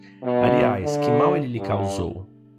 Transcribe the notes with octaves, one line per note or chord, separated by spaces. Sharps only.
B2
D3
G2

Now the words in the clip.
Aliás, que mal ele lhe causou?